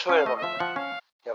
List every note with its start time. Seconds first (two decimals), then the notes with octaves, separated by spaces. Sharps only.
0.09 C#4 F5
0.26 A3 D#5
0.37 D#5
0.43 F3 E5
0.60 F3 F#5
0.76 C#4 F5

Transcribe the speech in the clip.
subir el volumen. Yo